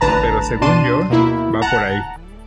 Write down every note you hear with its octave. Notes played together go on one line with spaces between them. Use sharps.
A1 D3 B4 A5 A#5
B2 D4 A5 C6 D#7
B2 A#3 E4
F#5 A5 A#5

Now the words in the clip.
pero según yo, va por ahí.